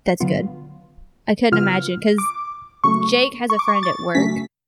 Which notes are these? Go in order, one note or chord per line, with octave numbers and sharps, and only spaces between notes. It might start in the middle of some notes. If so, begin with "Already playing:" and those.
D3 F#3 B3 F4
C#3 F3 B3 F4 F6
D6
C#3 F#3 A3 C#6
C#6
D6
C#6
A6
C#3 F#3 A3 C#4 B6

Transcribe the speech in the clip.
That's good. I couldn't imagine because Jake has a friend at work,